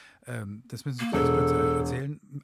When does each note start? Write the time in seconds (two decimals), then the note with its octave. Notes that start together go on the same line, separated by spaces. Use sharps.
0.99 A#3
1.13 E1 A4